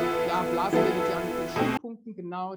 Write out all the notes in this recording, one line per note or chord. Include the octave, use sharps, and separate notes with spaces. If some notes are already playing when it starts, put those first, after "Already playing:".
Already playing: E3 B3 F4 A4 E5
E3 B3 F4 A4 E5
B2 A3 C4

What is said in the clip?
Ja, Blasenmeridian mit den Schubpunkten, genau.